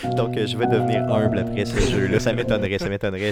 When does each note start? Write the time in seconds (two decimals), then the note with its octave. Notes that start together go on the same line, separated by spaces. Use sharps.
0.03 B2 F5
0.63 B2 F#5
0.79 F5
0.94 E5
1.09 D#5
1.24 A#2 E5
1.84 B2
2.43 A#2 C5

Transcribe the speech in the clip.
Donc, euh, je vais devenir humble après ce jeu-là. Ça m'étonnerait, ça m'étonnerait.